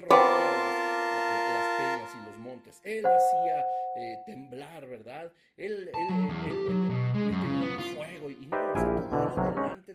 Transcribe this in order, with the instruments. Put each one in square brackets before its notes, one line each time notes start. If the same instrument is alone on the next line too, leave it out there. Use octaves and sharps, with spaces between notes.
[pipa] B3 C4 [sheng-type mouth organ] F4 A#4 A5 [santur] D6
[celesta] C5 F#5
[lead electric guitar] A5
F#3
E2
G4
F#3
B2
G#3
F#2
C#3
B3
F4
[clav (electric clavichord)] D#4 G4 B4 C5 D5 E5
A#1 A#3 E4 F5 G5 G#5
B2 D3 E3
B1 C3 F#3 A#3
G#3 C#4 D#4